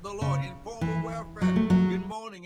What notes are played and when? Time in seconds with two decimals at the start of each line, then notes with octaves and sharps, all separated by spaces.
0.21 C#3
0.81 E3
1.41 F#3
1.56 A3
1.70 F#3